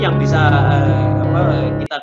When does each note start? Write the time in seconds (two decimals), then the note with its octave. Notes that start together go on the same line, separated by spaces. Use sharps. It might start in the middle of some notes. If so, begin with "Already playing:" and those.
Already playing: C#2 C#3 F#4 G#4
0.12 G#3
0.30 G#2
0.49 G#1
0.67 G#1
0.86 G#1
1.04 C#3
1.23 C#2
1.41 C#2
1.60 C#2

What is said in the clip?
yang bisa uh, apa kita